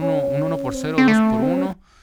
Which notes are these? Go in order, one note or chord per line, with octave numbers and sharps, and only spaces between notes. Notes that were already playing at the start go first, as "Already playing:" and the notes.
Already playing: C#4
C4
C4
A3
C4
C#4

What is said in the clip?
1 por 0, 2 por 1.